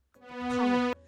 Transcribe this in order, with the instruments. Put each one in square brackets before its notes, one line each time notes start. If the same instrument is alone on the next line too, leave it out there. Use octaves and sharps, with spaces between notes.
[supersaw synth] B3